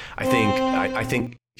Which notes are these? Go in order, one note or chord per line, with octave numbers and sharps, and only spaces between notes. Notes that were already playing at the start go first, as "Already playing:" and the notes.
C4 C5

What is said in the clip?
I think I, I think